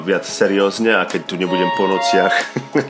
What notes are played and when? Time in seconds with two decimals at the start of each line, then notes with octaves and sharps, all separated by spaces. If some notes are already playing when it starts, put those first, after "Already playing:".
1.45 C#5 A#5
1.97 F5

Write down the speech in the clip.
viac seriózne a keď tu nebudem po nociach